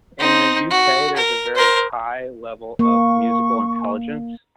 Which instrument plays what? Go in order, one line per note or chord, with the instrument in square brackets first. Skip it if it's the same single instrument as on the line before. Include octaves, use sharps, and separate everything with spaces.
[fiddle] C4 D#4
F#4
A#4
A#4 C5
[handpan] A#3 [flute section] C#6